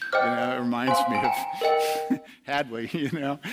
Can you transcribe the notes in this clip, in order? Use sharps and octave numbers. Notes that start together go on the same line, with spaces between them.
G6
C5 D#5 G5 D6 F6
C5 F5 G#5 C6
G#5
G5 A#5
A#4 D#5 G5